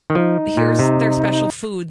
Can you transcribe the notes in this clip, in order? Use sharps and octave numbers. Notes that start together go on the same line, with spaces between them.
D#3
F3 D#4
A#2
C3